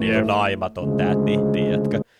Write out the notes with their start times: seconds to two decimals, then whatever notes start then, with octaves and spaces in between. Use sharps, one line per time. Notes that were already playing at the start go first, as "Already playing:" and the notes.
Already playing: A1 A2 E3 A3
0.81 D2 C#3 F3 G#3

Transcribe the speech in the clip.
niin Jep. naimaton täti, tiedätkö.